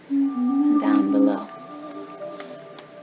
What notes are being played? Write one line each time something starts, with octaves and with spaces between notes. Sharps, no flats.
C#4
B3
C#4
D4
C#4
C#4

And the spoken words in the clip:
down below.